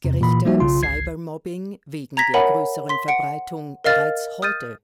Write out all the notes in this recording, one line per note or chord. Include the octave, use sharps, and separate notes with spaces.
E2 C3
A#2 E3 B5
F3 G3 A#3 D#4 F#4 E5
B1 C#3 F4 C6
G#1 C#2 G#6 C7
A#5 G#6 A#6 B6
A#4 C#5 E5 F#5 G#5 B5
C6 B6
F#5 C#7 D7
A#4 D#5 F5 F6 A6
D#6 F6 G6 A6 D#7